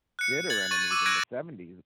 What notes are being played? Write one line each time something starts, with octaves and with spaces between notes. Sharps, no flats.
F#6 C#7
G#6 A6 F#7
C#6 A6 D#7
D6 E6 D#7
F#6 G#6 A#6 D7 D#7